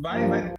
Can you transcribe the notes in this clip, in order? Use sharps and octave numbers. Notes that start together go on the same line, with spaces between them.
G2 F3 A#3